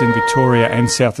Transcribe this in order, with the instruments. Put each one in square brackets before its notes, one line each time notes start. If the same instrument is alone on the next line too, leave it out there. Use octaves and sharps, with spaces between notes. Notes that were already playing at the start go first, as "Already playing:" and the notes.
Already playing: [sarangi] A#4
A#4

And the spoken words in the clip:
in Victoria and South